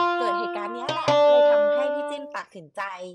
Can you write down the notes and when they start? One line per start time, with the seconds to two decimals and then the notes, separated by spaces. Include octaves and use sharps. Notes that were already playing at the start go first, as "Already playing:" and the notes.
Already playing: F4
0.89 D#4
1.08 D4